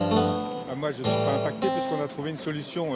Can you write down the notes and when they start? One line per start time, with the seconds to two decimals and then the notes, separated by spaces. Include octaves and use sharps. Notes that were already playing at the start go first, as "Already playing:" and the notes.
Already playing: G2 F3
0.11 A3
0.16 B3
1.04 A2 E3 G3
1.62 C4